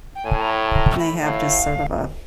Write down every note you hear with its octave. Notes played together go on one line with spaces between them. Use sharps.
G5
A2 G#5
A#5
A5
A#5
B5
A2 F5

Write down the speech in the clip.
They have just sort of a.